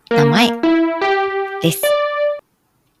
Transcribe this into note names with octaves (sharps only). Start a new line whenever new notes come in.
A#3
E4
G4
D5